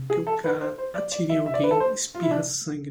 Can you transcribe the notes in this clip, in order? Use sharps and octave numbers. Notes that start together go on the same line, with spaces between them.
G#4
A4
B4
C5
C5
D5
D5
E5
E5
D5
B4
A4
C5
F4
E4
D4